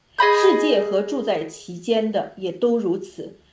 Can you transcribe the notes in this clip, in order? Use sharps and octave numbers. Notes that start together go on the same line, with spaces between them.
G#4 D#5 B5 G6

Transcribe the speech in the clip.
世界和住在其间的也都如此。